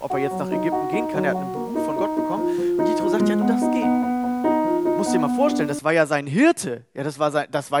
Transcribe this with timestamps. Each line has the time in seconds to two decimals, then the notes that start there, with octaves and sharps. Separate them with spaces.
0.10 F#4
0.31 F#3
0.52 D#4
0.72 F#4
0.93 D#4
1.13 F#3
1.34 F#4
1.55 A#3
1.75 D#4
1.96 D#4
2.17 D#4
2.37 F3
2.58 F3
2.79 D#4
2.99 F3
3.20 G#3
3.41 B3
3.62 D#4
3.82 B3
4.02 B3
4.23 B3
4.44 D#4
4.64 F3
4.85 D#4
5.06 B3
5.26 B3
5.47 D4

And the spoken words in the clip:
ob er jetzt nach Ägypten gehen kann. Er hat einen Beruf von Gott bekommen. Und Jitro sagt, ja, du darfst gehen. Musst dir mal vorstellen, das war ja sein Hirte, ja, das, war sein, das war